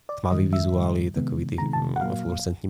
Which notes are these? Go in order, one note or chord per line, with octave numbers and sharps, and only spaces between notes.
D5
G#2 D#3 G3 D#5
E5
G#2 D#3 G3
C3 D#3 G#3 B3
C3 D#3 G#3 B3 A#5
A5
F#5
A#2 F#3 A#3 F5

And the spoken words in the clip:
tmavý vizuály, takový ty mm, fluorescentní